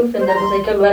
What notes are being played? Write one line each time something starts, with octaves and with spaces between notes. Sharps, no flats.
C5
A#5
C6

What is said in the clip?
ofenderlos, hay que hablar,